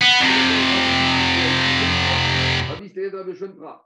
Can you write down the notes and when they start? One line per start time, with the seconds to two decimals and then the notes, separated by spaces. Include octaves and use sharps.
0.02 B3
0.21 F2 C3